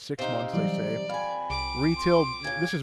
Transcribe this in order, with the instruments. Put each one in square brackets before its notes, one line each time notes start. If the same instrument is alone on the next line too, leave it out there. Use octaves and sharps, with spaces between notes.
[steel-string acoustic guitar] C3 D#4 [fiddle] C5 [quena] F5
[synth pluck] E3 F#3 G3 [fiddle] D5
[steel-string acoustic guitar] F2 G#5 [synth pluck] F5 [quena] B5
[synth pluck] C2 [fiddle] D6
[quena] C6
[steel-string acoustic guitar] A#2 C#3 [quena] G#6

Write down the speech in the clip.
six months, they say. Retail, this is